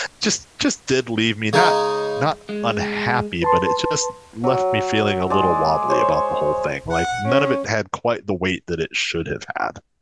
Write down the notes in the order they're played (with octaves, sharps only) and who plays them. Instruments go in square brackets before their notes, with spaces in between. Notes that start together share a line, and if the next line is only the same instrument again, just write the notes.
[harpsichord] C#3 G#3 D#4
[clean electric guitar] G#3
[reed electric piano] B4 A5 C6
[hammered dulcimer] F#3
G#3 D5
C5 C#5
[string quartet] F#5
C#4